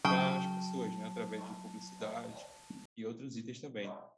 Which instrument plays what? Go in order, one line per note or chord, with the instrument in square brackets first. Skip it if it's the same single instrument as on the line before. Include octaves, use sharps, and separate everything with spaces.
[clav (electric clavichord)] C#3 [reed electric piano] F#3 [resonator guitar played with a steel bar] G5 [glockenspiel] A5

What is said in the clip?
para as pessoas, né, através de publicidade e outros itens também.